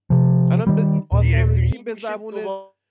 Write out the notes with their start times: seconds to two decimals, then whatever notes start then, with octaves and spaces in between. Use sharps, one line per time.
0.10 C3 F3
0.67 D#3 G3
1.12 D#2 A#2